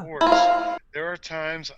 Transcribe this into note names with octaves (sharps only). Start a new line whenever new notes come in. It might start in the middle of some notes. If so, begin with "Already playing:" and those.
E4
F4
F5